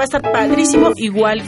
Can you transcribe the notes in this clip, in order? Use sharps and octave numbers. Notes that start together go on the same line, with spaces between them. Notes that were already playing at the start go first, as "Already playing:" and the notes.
A4 E5 G#5
C#4
D4
A#3 E4 A4 B4